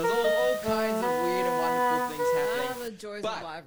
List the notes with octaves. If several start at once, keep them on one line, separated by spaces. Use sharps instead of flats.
A#4
D#5
A3
B3
B4